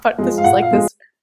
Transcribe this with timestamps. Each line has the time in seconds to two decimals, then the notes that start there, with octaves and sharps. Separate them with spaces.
0.18 F3 G#3
0.38 F5
0.44 A#2 F#5
0.62 F5
0.71 F3 G#3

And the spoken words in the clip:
But this was like this